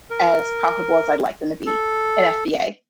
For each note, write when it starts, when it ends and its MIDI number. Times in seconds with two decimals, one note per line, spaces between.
0.10 1.17 70
1.66 2.44 69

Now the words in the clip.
as profitable as I'd like them to be in FBA.